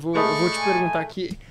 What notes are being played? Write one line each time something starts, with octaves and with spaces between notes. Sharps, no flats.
G#3 A3 D5 D#5 B5 C#6 D#6
G#5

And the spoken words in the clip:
vou, eu vou te perguntar aqui